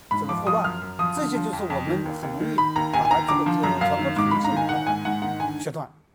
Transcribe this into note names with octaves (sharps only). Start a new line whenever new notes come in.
G#2 B5
F3 D6
F3 D#6
F#2 F6
F#2
F3 D#6
D3
F3
F2
F2
D#3
D#2
D#2
D#3
D#3 B5
D#2 A#5
D#2 G#5
G#5
D#3 A#5
D3 D6
F3
F#2 A#5
F#2 F5
D#3
G#2 D6
G#2 B5
A#5
D#3
G#5
D#3 F#5
G#2 G#5
G#2 F#5
D#3 F#5
D3 G#5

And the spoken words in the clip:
这个霍乱，这些就是我们很容易把它这个这传播途径把它切断。